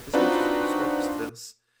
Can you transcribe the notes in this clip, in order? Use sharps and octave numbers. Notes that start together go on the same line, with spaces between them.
C4 D4 D#4 F4 F#4 B4